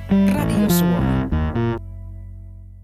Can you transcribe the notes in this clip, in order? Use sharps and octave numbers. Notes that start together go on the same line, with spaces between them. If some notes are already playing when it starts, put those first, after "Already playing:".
G3
A1
G#3
F3
C2
D#2
A#2